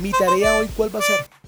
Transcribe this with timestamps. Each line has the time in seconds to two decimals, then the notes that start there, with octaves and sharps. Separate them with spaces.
0.13 C5
0.27 C5
0.42 D5
1.00 D5